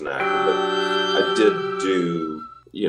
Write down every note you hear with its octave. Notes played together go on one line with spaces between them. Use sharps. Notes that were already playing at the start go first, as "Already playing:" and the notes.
F#3 D4 G4 G5 E6 G6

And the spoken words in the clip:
an actor. But I did do you